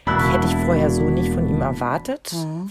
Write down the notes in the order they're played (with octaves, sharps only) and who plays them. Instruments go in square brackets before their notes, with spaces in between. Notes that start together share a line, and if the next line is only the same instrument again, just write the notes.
[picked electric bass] E1 [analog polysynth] A#3 F#4 [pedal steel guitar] D4 E4 [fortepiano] B5 E6 F#6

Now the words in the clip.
die hätte ich vorher so nicht von ihm erwartet, Mhm.